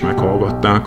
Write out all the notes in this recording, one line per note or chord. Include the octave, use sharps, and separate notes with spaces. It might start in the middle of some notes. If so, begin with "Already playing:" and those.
Already playing: B2 G4
B1
B1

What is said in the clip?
meghallgatták,